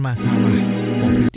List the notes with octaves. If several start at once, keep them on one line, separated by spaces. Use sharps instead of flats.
A#2 G3 B3 D#4 G#4